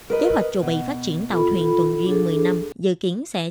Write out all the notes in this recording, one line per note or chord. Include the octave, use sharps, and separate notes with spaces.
A#4 B4 D#5
B2
F4 A4 B5
D4 G#4 A4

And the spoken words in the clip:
kế hoạch chuẩn bị phát triển tàu thuyền tuần duyên 10 năm dự kiến sẽ